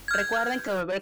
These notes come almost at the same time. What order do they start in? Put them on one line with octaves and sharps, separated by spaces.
G#6 F6 G6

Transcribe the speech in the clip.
recuerden que volver